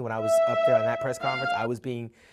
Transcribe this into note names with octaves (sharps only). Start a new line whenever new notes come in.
E5
F5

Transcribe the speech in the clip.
When I was up there on that press conference, I was being